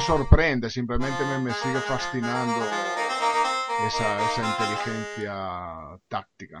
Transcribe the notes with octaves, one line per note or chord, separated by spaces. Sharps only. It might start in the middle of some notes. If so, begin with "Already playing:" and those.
Already playing: A#3
F3
G#3
A#3
G#3
G#3
F3
G#3
A#3
A#3
G#3
F3
F3
A#3 D#4
C4
A#3 D#4
A#3 D#4
C4
A#3
A#3 D#4
A#3 D#4
C4 F4
C4 F4
G#3